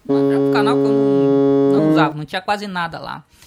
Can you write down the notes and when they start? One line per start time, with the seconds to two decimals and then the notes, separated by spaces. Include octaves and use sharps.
0.10 C#3
1.78 D#3